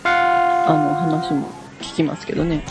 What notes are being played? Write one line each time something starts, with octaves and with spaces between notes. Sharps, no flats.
F4 F5 F#5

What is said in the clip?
あの、話も聞きますけどね。